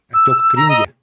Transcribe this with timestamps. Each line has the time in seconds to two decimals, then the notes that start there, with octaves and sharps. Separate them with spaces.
0.14 E6
0.30 E6
0.43 E6
0.56 A#5
0.69 D#5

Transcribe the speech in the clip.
Отек кринги?